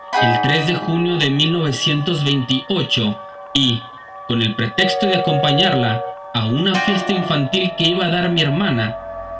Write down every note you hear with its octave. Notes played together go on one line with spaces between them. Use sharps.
D#4 G#4 F#5 B5
A#4 C#5 F#5
D4 F4 F#4 G5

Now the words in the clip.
el 3 de junio de 1928 y, con el pretexto de acompañarla a una fiesta infantil que iba a dar mi hermana,